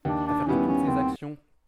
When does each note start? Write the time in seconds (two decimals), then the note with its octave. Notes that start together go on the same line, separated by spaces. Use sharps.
0.05 D#2 D4
0.27 D4
0.47 D#3 G3 B3 C#4 E4
0.67 C#4
0.88 D#2 C4